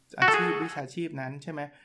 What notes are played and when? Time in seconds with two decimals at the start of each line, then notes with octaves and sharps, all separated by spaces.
0.22 F#4
0.28 A4
0.34 G#4